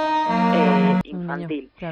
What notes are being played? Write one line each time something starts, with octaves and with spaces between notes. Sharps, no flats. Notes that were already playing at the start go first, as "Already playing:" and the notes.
Already playing: D#4
F#3 A#3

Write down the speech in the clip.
eh, infantil.